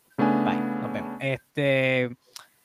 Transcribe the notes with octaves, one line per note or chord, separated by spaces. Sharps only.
C#3 A3 B3 D4 G#5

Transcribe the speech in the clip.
Bye, nos vemos. Este,